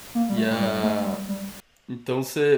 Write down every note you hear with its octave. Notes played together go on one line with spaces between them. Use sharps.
A#3
G3
A3
G3
A3
G3
G3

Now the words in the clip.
E a... Então você.